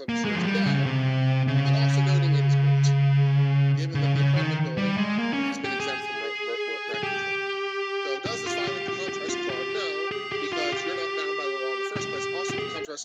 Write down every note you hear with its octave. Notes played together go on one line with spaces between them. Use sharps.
A#3
G#3
F3
G3
C#3
C3
C#3
C#3
C#3
D#3
G3
G#3
A#3
C#4
G4
G#4
G#4
G4
G4
F4
G4
G4
G4
F4
G4
G#4
G4
F4
G4
G4
G4
G#4